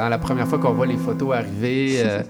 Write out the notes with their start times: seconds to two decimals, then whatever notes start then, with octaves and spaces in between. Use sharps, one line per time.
0.14 E3 C4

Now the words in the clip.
hein. La première fois qu'on voit les photos arriver